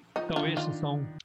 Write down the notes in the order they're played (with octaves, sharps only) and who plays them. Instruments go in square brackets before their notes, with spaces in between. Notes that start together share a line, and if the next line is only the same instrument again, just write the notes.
[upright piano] F3 [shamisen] D#4
[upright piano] D3
[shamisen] F4
[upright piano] D#3
[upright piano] D4 [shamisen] F4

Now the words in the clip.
Então, esses são